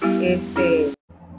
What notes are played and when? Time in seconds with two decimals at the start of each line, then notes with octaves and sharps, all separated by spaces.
0.02 G3 B3 E4 G4
0.56 C#4 E4 G#4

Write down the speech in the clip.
este,